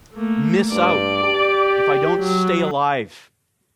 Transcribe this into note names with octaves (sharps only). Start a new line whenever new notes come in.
A3 A#3
G2 D5 D6
G4
F#3 F#4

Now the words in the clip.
miss out, if I don't stay alive